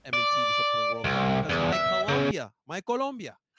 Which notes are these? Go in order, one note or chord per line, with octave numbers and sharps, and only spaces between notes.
D5
C2
E2
E5
C#3